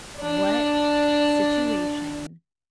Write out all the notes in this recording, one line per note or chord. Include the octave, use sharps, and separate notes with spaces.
D4 D5